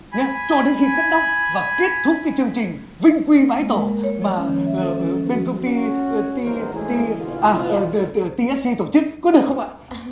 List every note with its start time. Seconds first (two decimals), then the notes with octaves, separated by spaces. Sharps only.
0.12 G#5 B5
3.37 A#3
3.60 G#3
3.74 A#4
4.04 C#5
4.22 F3
4.37 C#4
4.49 D#3
4.67 E5
4.81 A4
4.98 C#4
5.16 F3
5.32 F#4
5.64 C#4 F#4
6.43 E2 G2 D#3 A3 A#4 C5
6.74 E3 G#3 A3 C#4 E4 G#4
7.17 B2 D3 E3 E4 F4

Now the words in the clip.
nhé cho đến khi cất đốc và kết thúc cái chương trình vinh quy bái tổ mà uh, bên công ty uh, T, T, à, uh, TSC tổ chức có được không ạ?